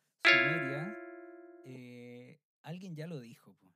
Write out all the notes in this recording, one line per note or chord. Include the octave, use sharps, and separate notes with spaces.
E4 F4 C#5